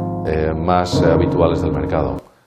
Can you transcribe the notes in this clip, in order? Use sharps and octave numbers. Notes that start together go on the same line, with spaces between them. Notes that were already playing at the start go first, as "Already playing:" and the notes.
Already playing: G#1 G#2 F3
F#1 F2 D#3